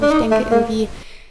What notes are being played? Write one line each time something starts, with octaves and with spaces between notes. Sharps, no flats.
D4
D#4
A3
A#3